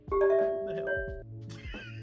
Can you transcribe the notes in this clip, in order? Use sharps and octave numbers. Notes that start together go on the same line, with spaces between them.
G4
D5
E5
D5
C#5